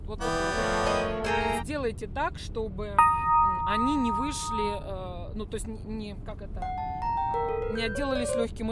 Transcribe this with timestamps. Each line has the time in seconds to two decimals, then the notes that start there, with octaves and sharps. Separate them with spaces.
0.21 E3 B3 D5 G5
0.54 F3 A3 A#4 C#5
0.87 D#5
1.24 A#3 E4 G#4 A4 G5 A#5
2.99 A#5 D#6
6.62 F#5
6.78 A5
7.02 A#5
7.17 G5
7.34 A#4
7.49 A4
7.62 B4
7.75 G6
7.95 C#5
8.15 D5
8.29 C5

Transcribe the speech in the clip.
вот это ровно так. Сделайте так, чтобы они не вышли, э, ну, то есть не, как это, э, не отделались легким